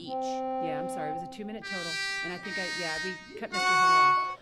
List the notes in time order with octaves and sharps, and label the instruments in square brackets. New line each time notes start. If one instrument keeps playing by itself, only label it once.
[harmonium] C4
[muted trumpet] G4
D#4
[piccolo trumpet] F#4 [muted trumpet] F#5